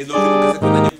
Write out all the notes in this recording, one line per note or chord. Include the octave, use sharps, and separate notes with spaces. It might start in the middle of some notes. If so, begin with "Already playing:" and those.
G3 D4 G#4 D5
G#2 D#3 A#3 D#4 G4